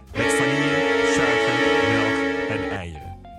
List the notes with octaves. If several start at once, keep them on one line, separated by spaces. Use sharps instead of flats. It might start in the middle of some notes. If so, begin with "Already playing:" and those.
C#4 D4 E4 A4 A#4